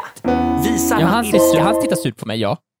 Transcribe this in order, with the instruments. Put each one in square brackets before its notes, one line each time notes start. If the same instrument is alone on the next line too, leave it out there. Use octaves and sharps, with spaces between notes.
[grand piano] E2 B3 [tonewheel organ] C#4 E4
[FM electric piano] E4 C5 [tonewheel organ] D#5 A5 C6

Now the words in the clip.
rätt. Visar Ja, han, han, ilska? han tittar surt på mig, ja.